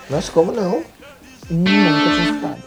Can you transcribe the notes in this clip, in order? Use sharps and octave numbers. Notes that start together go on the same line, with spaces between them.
A3 D4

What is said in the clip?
Mas como não? Nunca tinha escutado.